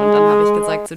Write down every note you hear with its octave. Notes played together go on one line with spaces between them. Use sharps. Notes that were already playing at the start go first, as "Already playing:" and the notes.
Already playing: G#3